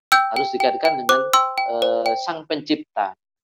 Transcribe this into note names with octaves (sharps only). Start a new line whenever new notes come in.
G5 E6 G6
G5
G5
G5
C5 D6 F#6
G5 C6 E6
G5
C5
G5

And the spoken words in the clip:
Harus dikaitkan dengan e, sang pencipta.